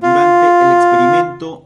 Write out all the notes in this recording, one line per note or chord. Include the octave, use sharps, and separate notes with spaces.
F4